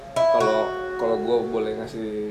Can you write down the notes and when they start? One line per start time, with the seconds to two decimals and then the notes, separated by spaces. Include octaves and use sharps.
0.16 E4
0.40 F#4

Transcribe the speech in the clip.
kalau kalau gua boleh ngasih